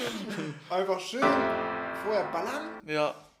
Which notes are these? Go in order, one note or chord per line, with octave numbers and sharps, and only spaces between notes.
A1 F2 G4 E5 D6 F#6